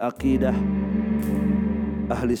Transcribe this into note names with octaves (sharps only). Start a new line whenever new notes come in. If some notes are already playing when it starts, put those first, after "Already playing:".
D2 G3